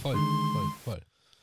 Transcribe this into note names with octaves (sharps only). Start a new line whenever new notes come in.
D3 D#3 G#3 C6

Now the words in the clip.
voll, voll, voll.